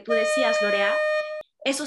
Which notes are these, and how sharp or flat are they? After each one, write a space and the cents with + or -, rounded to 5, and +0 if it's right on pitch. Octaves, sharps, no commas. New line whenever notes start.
D#5 -30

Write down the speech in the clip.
tú decías, Lorea, eso